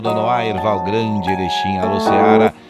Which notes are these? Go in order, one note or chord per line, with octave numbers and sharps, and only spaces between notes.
F#3 D#5
A5
G#5
A3
A2 G3 D#4 F#4